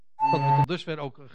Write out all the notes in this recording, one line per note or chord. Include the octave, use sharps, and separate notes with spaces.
C#3 A5